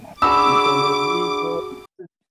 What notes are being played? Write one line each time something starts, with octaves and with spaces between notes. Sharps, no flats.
D4 F#4 G#4 B5 D6 E6